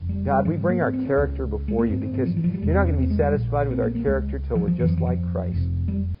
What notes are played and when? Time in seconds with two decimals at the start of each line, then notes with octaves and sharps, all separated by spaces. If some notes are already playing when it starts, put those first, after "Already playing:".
Already playing: F1 F2 C#3
0.09 G3
0.26 G3
0.45 G#1 G#2 F3
0.57 G3
0.69 A#3
0.81 C4
0.93 C4
1.05 C#4
1.17 C#2 C#3 C#4
1.68 G#3
1.79 A#3
1.90 G2 C4
1.93 G#1
2.02 C4
2.14 C4
2.26 F3
2.37 E3
2.44 F3
2.54 G3
2.62 E1 E2 C3 G#3
2.74 C4
2.86 C#4
2.98 C4
3.10 G#3
3.22 G3
3.34 A#1 A#2
3.71 C4
3.83 A#3
3.95 A#3
4.07 C#2 C#3 G#3
4.55 F3
4.68 F3
4.79 G1 F2 C#3 E3
4.88 F3
4.98 E3
5.07 F3
5.52 F1 F2 C3
5.88 G3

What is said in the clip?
God, we bring our character before you because you're not going to be satisfied with our character till we're just like Christ.